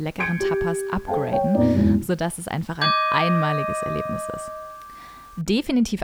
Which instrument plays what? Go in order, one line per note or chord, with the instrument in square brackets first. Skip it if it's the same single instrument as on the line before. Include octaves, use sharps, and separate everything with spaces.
[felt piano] C6 G6 G#6 C#7 D7
G4
A4 C5 F5 G5 A5
C#5 F5 G5
F2 A#2 B3 D#4 D5
F#1 E2 G#2 F#3
[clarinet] D#5 [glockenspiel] D6 G6 G#6